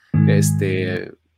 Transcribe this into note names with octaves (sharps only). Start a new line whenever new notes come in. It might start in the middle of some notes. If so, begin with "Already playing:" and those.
G#2 D#3 G#3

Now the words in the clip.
Este,